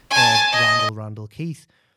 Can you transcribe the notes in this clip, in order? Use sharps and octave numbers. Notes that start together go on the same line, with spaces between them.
G#5 A5
D#5